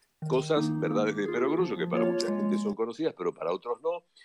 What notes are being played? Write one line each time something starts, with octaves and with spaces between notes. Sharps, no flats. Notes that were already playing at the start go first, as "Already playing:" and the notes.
D#3
A#3 D#4
A#3
F4 G#4
F3
A#3 F4 C#5
G#3